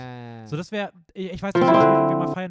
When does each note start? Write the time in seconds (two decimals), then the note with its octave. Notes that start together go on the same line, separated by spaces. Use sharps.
1.55 F3
1.61 C4
1.68 E4
1.74 C4
1.80 D3